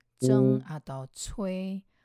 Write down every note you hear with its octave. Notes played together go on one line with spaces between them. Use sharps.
C3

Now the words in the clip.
zheng atau cui.